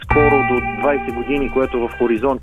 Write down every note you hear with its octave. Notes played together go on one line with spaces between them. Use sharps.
A#2 G4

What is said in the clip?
скоро до 20 години, което в хоризонт